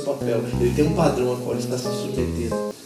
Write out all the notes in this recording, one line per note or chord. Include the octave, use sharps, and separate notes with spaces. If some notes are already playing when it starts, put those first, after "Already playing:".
Already playing: D5
B2
C2
G#3
B2
B2
G#3 D5
E2
G#3 C5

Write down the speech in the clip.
papel, ele tem um padrão a qual ele está se submetendo.